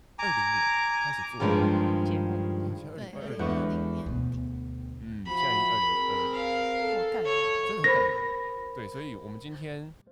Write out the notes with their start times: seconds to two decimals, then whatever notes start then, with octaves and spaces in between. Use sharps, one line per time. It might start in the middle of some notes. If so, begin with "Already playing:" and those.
0.19 G#5 A#5 D6
1.40 G2 D#3 F3 G#3 D4
3.13 G#3 D5
3.26 A#3 A4
3.39 E2 G#3 D4 E5 F#5 C#6
4.06 D2 B2
5.27 F3 E4 F#4 B5
5.83 C4 G#4 A#4
6.33 F5
6.81 A4
7.25 C#5
7.84 A#4 C5 B5 A#6